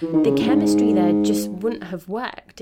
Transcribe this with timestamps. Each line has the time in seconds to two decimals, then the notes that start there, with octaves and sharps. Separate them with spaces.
0.02 E3
0.13 D#3
0.25 C#3
0.41 A2
0.47 G#2